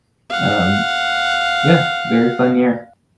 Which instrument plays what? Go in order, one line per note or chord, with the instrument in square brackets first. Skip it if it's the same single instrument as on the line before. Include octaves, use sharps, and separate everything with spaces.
[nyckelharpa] F5 F#5